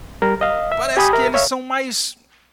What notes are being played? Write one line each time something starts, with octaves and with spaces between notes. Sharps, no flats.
G3 A#4
D#5 F5
E5
G4 G#5 B5 D#6
A#4 E5
C#5 E5 F5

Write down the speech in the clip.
parece que eles são mais